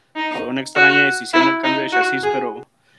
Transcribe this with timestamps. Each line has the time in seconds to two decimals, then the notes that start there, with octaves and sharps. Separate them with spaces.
0.16 D#4
0.75 F#4
1.33 E4
1.64 D#4
1.93 F#4
2.23 G#4